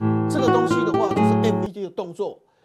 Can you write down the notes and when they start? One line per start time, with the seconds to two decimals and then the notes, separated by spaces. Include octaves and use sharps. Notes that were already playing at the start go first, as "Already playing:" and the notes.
Already playing: A2 E3 G4
0.39 G4
0.48 F#4
0.71 F4
0.94 G4
1.11 G4
1.16 A2 F#3 G#4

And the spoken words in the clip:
这个东西的话就是 FED 的动作